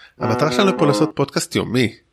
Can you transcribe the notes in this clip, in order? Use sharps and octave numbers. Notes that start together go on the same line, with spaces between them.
B2
B2
G#2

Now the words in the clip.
המטרה שלנו פה לעשות פודקאסט יומי